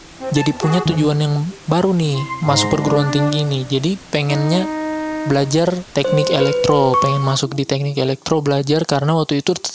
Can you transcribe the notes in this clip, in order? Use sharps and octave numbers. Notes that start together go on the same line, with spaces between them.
C3 C4
A5
E2
F#4 G#4
F2 D#3 E3
C6
G#2 A#5 C6
D4
D#4
C5
B4
C#6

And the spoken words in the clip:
jadi punya tujuan yang baru nih masuk perguruan tinggi nih. Jadi pengennya belajar teknik elektro, pengen masuk di teknik elektro belajar karena waktu itu